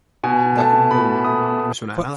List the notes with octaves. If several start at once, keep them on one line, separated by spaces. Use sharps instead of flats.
B2 G#5
A3 A5
B2 B5
A3 D#6